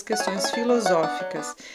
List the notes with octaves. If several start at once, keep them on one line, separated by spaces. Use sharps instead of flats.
F#5
F#3 G#5
B5
A3 C#4
G#5
F#3 A5
A3 C#4
F#3 F#5
B3 D4 F#5
F#3
B3 D4